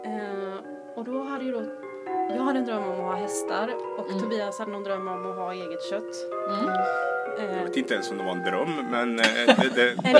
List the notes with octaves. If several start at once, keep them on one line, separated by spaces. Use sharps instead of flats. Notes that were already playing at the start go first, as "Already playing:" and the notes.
Already playing: F#4 A#4 D5 F#5
G4
C#5
D4
C#5
A4
C5
D4
G4
E4 F#4 F#5
D5
D5
G4 C5 G5
G#4
G#4 G#5
E4
A#4 D5 A#5
F#4
B4 B5
D5
G4 C5 C6
D5
G4
G4 D5 D6
A#4
D5
C5
F4
C5
G4 D#5 D#6
D#5 D#6
G4
F#5 F#6
B4
F5 F6
C#5
G#4
F4
G4
A#4 G5 G6
G4 G5 G6
A#4 G5 G6
D#4
A#4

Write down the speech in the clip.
Eh, och då hade ju då, jag hade en dröm om att ha hästar och Mm. Tobias hade någon dröm om att ha eget kött. Mm. Eh, Jag vet inte ens om det var en dröm, men eh, det, det, det,